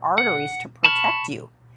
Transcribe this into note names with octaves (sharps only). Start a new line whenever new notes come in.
F#5
A5 B5 C#6 F6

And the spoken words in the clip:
arteries to protect you.